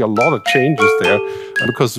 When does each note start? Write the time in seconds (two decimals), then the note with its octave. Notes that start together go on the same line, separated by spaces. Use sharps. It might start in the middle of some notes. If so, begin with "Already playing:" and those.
0.17 E6 D7
0.46 F5 A#6 D#7
0.78 A4 F#5 C#6 F6 D7
1.04 G4 A5 D#7 G7
1.56 G#6 F7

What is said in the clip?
a lot of changes there uh, because